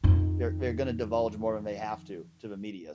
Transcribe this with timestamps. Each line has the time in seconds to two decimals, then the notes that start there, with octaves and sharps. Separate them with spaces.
0.04 F2 D#3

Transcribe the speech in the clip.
they're they're going to divulge more than they have to to the media.